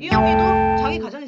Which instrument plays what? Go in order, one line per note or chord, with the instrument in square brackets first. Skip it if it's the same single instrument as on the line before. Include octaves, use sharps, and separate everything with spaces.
[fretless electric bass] F1 C2 C3 [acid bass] A3 [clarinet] G5 [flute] A5